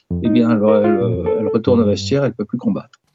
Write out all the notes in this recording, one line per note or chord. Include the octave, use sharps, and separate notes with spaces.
F2
D#4
A#4
F4
A#2
F2
A4
G2